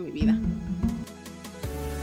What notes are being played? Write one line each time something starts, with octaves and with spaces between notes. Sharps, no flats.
A3
F3
G3
A#3